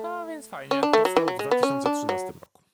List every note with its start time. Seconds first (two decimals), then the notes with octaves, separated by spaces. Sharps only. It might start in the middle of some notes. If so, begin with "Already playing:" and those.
Already playing: A3
0.71 C#4
0.83 D4
0.93 A3
1.05 F#3
1.16 E3
1.28 F#3
1.39 G#3
1.51 B3
1.63 C#4
1.86 D4
2.09 F#3